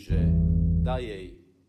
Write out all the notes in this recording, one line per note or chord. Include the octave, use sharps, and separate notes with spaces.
G1 E2